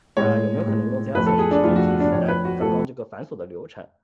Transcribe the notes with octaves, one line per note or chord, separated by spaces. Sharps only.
A2 G#3 C#5
A2 G#3
F2 F3 A3 B4
A4
G#4
D4
F2 F3 A3 F4
F#4
F#4
D4
F2 F3 A3 C#5
B4
F#4
F3 A3 A4